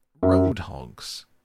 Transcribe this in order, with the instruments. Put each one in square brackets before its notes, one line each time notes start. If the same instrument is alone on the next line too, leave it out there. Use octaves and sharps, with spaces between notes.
[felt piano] F#2